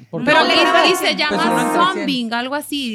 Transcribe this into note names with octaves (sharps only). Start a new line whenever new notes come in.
E3 F4 F#4
F3 A#3 C4 D#4